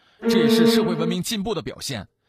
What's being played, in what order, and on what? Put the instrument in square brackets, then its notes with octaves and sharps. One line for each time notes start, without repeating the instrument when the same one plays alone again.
[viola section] A3 A#3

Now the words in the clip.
这也是社会文明进步的表现。